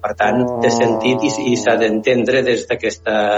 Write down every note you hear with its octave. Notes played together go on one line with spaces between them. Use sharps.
B2
A#2
A2
G#2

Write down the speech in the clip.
Per tant, té sentit i, i s'ha d'entendre des d'aquesta